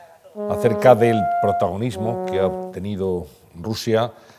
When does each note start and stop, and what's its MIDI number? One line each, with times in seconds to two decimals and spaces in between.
0.37 0.93 56
1.00 1.71 77
1.94 2.72 54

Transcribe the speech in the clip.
acerca del protagonismo que ha obtenido Rusia